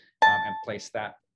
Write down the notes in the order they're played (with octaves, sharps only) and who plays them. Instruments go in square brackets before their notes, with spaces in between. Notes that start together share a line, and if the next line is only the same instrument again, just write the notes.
[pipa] A5